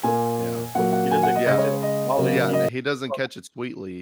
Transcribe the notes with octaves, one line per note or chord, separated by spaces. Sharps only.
A#2 A#3 G#5
A#2 F#3 A#3 F#5
F#5
G#5
F#5
D#5
C#3 G#3 D#5
C#5
D#5
C#3 F#3 A#3
D#5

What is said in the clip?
yeah, He doesn't Yeah. catch it. On volley. yeah, He- he doesn't catch it sweetly.